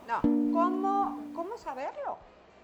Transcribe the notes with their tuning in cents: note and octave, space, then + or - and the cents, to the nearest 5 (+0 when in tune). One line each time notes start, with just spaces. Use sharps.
A#3 +25 D4 +0